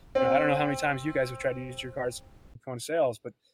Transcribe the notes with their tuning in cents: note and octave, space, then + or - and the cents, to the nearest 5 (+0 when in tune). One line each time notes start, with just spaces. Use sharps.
C4 +20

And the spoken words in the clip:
you know I don't know how many times you guys have tried to use your cards point of sales, but